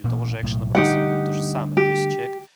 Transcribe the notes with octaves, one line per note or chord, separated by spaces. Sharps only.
A1 A#2 A#3
B1 A2
D3 G3 A3 D#4 G4 F#5
G4